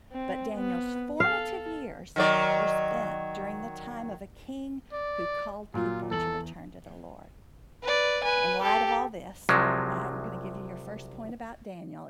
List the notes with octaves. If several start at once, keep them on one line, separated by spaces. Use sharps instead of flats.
C4
B3
A4 F5
D#3 F#3 D5
D5
A#2 F#3 F4
E2 A4 F#7
B4 D5
B4 G#5
G4 A4
C2 C3 F3 F#3 G#3